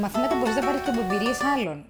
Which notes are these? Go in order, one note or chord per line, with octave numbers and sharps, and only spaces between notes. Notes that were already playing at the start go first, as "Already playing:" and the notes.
A4 E5
F#4
F#4 F#5 A5
F#4 E5 G5
F#4
F#5
F#4
D5
D5
D5